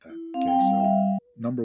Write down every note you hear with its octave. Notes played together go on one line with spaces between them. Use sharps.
E4
C4 F5
G5
G3 F5
E5
G3 F5